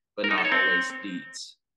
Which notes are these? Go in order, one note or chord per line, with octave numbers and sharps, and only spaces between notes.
A#4
D#4
A4
C#5
C4